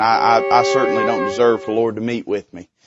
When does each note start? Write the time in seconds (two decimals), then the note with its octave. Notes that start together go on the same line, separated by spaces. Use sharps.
0.12 G4 C#5